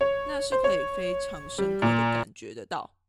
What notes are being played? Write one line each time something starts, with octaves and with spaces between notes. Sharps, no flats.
C#5
C5
C#5
G3
A#2